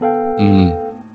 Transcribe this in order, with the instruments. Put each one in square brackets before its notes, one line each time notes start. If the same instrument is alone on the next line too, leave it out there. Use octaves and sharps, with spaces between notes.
[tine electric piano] B3 A4 F5 G5